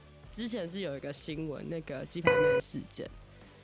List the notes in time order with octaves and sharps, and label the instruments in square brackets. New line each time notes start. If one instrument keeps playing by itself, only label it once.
[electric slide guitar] B4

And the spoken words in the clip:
之前是有一个新闻，那个鸡排妹的事件。